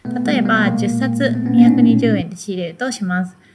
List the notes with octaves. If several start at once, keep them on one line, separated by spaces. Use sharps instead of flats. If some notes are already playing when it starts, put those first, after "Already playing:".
B2 A3 B3
G3 A3
B2
G#3 A#3
A#2 G#3 A#3
A#2
B2 A3 B3
C4
B3 C#4
B2 D4
C#4 D#4
A#2